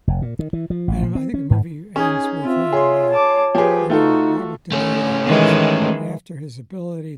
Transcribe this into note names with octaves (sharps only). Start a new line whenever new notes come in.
F1
A#2
D#3
E3
F3
A1
A#2
C4
C#4
G#2
C#4 D#4 G#4
C4 F4 E5
G#4 C#5 C6
A5 D6
F3 G4 G#4 B4
A3 D#4 F4 F#4 A4
A3 C#4
D#3 E3 G#3